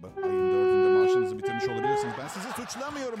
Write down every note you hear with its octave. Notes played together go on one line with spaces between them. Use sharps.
G4
F#4
G4
G4
G#4